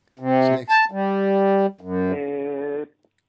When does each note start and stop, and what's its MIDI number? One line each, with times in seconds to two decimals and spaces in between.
0.19 0.55 48
0.70 0.85 81
0.91 1.66 55
1.81 2.12 42